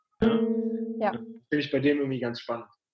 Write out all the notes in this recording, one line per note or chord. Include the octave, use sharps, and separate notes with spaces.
A3 A#3